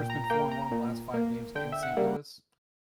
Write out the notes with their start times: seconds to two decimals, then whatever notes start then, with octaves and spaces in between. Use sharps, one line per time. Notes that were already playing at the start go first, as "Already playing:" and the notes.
Already playing: A#2 G5
0.10 A#5
0.24 A#5
0.30 A#3 G5
0.51 A#5
0.71 A#2
1.14 A#3
1.55 D3 G5
1.72 E5
1.83 F#5
1.97 G3 A#3